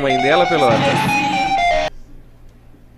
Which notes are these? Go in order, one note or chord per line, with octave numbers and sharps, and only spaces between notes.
F5
F#5
G5
F#5
G5
C#3 F#3 A3 C4 D#4 G#5
G#5
A5
G#5
G5
G5
F5
D3 D#5